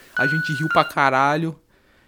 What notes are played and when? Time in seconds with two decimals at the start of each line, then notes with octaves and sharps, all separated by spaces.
0.17 F#6
0.71 F6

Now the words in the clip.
A gente riu pra caralho.